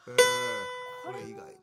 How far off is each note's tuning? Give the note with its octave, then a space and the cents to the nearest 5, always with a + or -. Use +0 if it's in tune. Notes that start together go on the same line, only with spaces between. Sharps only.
B4 +20